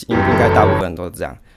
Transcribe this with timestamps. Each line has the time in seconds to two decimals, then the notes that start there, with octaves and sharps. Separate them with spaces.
0.11 F#1 F#2 E3 G4
0.31 A4
0.52 C#5